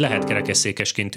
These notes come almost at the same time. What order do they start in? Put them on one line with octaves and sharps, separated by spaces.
C4 G#4 G3 D3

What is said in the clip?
lehet kerekesszékesként